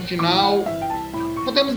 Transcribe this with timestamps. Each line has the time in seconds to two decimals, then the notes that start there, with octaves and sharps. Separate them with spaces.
0.19 A2 D6
0.43 F#5
0.66 E3 E5
0.81 G5
0.90 A5
1.13 A2 B5
1.36 C#6
1.56 C#6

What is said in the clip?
final. Podemos